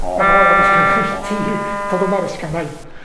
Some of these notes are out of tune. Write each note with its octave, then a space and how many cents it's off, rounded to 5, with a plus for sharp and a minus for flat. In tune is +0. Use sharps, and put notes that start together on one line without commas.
G3 +0
G3 +45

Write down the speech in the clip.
だからやるしかないっていうとどまるしかない。